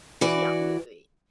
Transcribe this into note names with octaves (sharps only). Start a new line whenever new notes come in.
E3 F#4 D5